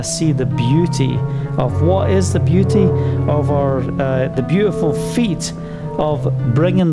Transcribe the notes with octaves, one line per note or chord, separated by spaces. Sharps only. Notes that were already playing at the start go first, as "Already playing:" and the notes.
Already playing: E3 G3 C4
C3
D#4
A#3
C#3
C#3
F#2
F#2
C3
D2
D#3
C#4
F3
C#4
E3
B3
A3
D#3
G3
G3
D#3
C3
D4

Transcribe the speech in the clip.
see the beauty of what is the beauty of our, uh, the beautiful feet of bringing